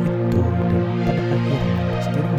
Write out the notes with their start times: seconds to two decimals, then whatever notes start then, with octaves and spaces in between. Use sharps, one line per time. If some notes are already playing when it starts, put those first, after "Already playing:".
Already playing: A#2 F3
0.91 F5
1.38 D#5
1.84 D#5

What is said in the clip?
itu dan pada akhirnya seiring